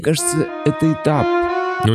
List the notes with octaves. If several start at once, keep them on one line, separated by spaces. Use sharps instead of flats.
F4
D#4
F4
F#4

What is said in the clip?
кажется, это этап. Ну,